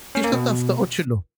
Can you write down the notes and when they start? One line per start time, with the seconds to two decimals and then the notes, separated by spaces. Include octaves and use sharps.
0.15 C#4
0.24 A#3
0.33 B2